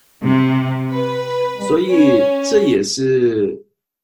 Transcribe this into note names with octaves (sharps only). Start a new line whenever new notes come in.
C3
B4
C#4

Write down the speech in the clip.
嗯，所以这也是